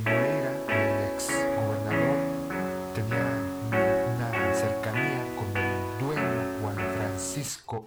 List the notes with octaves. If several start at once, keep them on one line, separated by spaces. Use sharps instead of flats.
B2 A3 C#4 E4
B2 A3 C#4 E4
E2 C#3 E3 C#4
E2 C#3 E3 C#4
F#2 C#3 F#3
F#2 C#3 F#3
A2 F#3 C#4 F#4
A2 F#3 C#4 F#4
B2 B3 E4
B2 B3 E4
F#2 F#3 A3
F#2 F#3 A3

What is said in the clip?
Moreira, el ex gobernador, tenía una cercanía con el dueño Juan Francisco